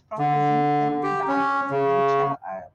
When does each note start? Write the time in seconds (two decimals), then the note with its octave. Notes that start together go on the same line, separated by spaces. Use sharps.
0.19 D3
1.03 G4
1.28 C#4
1.71 C#3